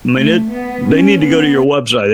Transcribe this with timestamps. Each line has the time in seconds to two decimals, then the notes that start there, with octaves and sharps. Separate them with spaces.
0.15 A3
0.50 B3
0.87 C#4
1.23 B3